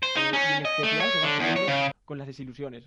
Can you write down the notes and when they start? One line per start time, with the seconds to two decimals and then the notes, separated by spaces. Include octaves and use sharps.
0.03 C5
0.16 D#4
0.33 C#4
0.65 D#5
0.83 A3
1.00 C#5
1.23 D3
1.39 E2
1.56 C#5
1.68 C#3